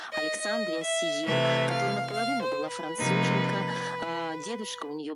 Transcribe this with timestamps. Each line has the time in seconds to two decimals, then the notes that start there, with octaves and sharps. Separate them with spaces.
0.11 D#5
0.40 D#5
0.84 E5
1.27 C3 E3 A3 E5
1.69 F5
2.13 F5
2.42 C5
2.70 B4
2.99 C3 F3 A#3 D#4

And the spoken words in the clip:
Александре Ассиер, которая наполовину была француженка. Э, дедушка у нее